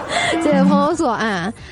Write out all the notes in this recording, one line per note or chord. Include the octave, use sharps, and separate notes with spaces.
F5
E4
F#3
G3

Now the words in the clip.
这位朋友说啊。